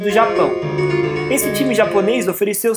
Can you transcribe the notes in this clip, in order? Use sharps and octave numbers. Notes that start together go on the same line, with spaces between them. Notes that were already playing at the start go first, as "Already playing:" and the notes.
Already playing: G#3
F4
F3
F#4
D2
F#4
F4
D3
F#4
G#3
F3